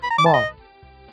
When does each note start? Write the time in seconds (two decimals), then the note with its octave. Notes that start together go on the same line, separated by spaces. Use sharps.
0.03 B5
0.11 A#5
0.18 D6
0.26 A5
0.34 D#5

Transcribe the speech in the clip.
まあ、